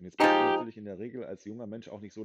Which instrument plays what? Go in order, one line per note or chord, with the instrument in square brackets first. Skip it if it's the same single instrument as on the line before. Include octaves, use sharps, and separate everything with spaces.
[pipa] F3 G#3 D#4 [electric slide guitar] G4